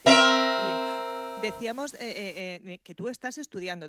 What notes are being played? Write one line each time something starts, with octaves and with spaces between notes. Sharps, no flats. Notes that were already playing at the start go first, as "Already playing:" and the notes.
C4 A#4 E5